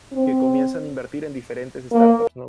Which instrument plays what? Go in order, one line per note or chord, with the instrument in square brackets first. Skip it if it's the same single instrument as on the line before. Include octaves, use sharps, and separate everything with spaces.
[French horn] C4
A#3